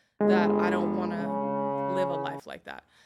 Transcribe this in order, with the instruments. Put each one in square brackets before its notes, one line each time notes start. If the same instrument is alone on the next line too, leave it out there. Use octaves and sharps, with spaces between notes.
[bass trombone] G1 [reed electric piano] G#3
[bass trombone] C#3